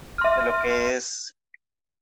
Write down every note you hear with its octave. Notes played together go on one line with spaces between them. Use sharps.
E5 C6 F6